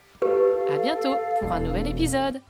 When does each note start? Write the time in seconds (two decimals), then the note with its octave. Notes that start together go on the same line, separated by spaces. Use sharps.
0.22 G4 A4 B4 F5
1.42 E1